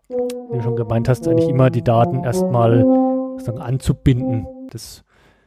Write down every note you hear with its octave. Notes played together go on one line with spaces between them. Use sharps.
B3
A#3
A#3
E3
F3
F#3
C4
C4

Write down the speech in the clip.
wie du schon gemeint hast, eigentlich immer die Daten erstmal sagen, anzubinden. Das